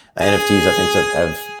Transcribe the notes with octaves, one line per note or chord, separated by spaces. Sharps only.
G#4 G#5